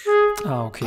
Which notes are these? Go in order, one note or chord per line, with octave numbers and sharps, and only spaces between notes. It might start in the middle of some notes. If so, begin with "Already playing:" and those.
G#4